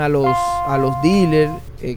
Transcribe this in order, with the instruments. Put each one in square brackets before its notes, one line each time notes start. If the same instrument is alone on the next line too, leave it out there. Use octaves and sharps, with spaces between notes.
[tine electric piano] F5 C6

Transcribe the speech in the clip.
a los a los dealers eh,